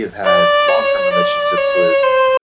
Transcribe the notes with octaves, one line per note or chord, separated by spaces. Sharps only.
D5
C#5
D5
C#5
C5